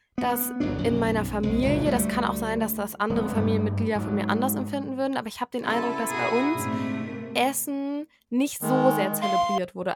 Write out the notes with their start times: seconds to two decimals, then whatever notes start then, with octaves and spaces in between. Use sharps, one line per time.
0.18 B3
0.60 G1 F2 F#3 D4
0.79 B1 F#2
1.43 C2 G#3
1.62 F#1 C#2 A#2 F#3
1.85 D2 G3 A3
3.10 F1 G#3 B3
3.35 G2 G3 A3
3.95 G#2 F#3
5.63 C#3 G3 B3 E4 A4 C6
6.08 B2 F#4 G#4 A#5
6.54 A#1 G#2 C3 A3
7.07 A#3
8.62 D#3 G#3
9.22 F5 C6